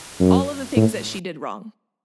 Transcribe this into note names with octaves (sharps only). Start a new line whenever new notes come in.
F#2
A2